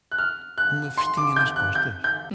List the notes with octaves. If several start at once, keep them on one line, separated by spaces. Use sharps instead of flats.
F#6
F6
F#6
C6
D6
G6
F#6
G6
G6